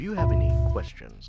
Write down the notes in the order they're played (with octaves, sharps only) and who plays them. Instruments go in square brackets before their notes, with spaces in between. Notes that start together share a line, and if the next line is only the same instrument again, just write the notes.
[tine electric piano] C#2 G2 A#2 F4 E5 B5